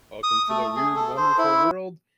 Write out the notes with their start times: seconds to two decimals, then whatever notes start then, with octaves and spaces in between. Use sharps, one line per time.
0.23 D#6
0.49 A3
0.76 G#4
0.96 A4
1.17 C5
1.38 E4